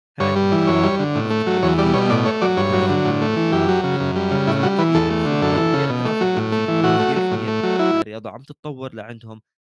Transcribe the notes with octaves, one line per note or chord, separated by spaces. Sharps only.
G2 C#5
G3
E3
F#2 C#5
G3
D3
A2
A3
F#3
E2 C#5
G3 D5
B2 C#5
A2 D5
A3 C#5
F#3 D5
G2 C#5
F#3
D3
A2
A3
E3
F#2 G4
F#3
C#3
F#2
G3
C#3
A2 E4
G3 F#4
E3 B4
E2 A4
A3
D3
F#2 A4
E3
C#3
B2
A3
F#3
A2
A3
E3
A2 F#4
A3
F#3
A2
A3
F#3
E4